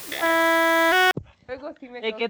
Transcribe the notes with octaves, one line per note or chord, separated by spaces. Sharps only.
E4
F#4